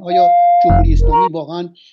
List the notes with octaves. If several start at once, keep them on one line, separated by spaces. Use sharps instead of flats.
F5
F1
A#4
A#4 A#5 C#6